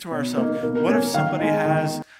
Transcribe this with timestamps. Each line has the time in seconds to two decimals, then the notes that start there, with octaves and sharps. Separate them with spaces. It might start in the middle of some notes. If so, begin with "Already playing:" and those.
0.11 B2 C#5
0.37 A#3 D#4
0.63 B2 A#4
0.75 A#4
0.88 A#3 C#4 C#5
1.14 D#3 F5
1.39 G#3 D#4
1.66 D#3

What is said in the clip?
to ourselves, what if somebody has